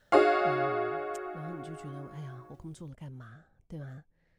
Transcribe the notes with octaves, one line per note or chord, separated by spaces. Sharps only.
D#4 F#4 G#4 C#5 F5